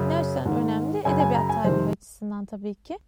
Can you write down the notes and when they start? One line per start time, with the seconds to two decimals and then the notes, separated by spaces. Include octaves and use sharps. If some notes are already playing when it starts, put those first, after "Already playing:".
Already playing: F#2 C#3
0.45 G#2 D#3
1.05 F#2 C#3 G#5
1.20 G#5
1.35 A#5
1.49 G#5
1.64 F2 C3 D#3 C5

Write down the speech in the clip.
Ne açıdan önemli? Edebiyat tarihi açısından tabii ki.